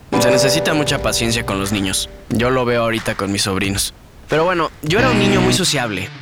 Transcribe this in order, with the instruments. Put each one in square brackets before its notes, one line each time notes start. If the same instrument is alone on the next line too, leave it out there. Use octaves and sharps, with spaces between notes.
[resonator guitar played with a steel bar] C#3 G3 A#3 B3 B4
[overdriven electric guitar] B2 D#4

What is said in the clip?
Se necesita mucha paciencia con los niños. Yo lo veo ahorita con mis sobrinos. Pero bueno, yo era un niño muy sociable.